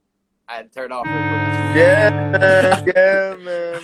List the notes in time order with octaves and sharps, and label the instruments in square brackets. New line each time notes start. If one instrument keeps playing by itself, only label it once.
[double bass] G#2 D3 [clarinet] D#4